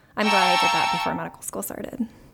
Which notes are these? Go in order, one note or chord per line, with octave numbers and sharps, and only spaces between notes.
F5 G5 A5 A#5 C#6 E6